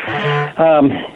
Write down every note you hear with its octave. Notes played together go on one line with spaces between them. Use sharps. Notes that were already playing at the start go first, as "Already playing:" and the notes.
A2
D3
G#3
D3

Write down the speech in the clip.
them. Um,